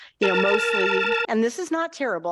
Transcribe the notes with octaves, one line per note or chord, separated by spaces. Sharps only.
A#4 A5